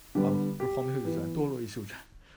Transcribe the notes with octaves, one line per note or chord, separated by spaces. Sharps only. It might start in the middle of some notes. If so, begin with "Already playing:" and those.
D3 G3 B3 G4
G4
E3 B3